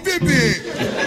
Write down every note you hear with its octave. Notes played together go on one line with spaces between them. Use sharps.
D#2 D#3 F3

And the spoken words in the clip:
bebê!